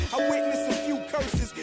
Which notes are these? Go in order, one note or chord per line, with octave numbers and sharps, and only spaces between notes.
D4 C#5 E5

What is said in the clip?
I witnessed a few curses.